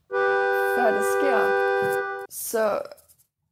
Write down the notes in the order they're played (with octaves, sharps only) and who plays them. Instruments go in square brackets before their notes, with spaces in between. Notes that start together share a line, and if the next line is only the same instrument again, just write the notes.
[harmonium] G4 B4